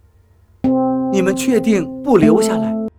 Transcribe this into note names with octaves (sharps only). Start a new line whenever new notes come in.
C4
A3